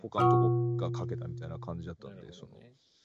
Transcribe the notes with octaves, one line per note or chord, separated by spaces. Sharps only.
B2 F4 F#5 C#6